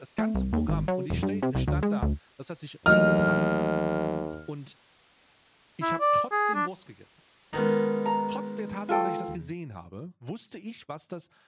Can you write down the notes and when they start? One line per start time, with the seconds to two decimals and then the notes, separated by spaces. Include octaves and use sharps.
0.18 A3
0.35 C2
0.53 D#2
0.69 G#1
0.88 F#3
1.10 E1
1.23 G2
1.43 C3
1.55 C2
1.68 D2
1.83 G#3
2.03 D2
2.86 D#2 E3 F#3 A3 D#5 F6
5.82 E4
6.00 D5
6.31 G#4
6.55 D4
7.53 D#3 G#3 B3 C#4 D#4
8.06 A#5
8.89 F4 A4 G5